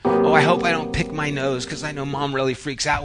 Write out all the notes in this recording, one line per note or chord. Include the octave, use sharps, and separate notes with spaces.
C3 F#3 A#3 B3 G4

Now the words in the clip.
Oh, I hope I don't pick my nose because I know mom really freaks out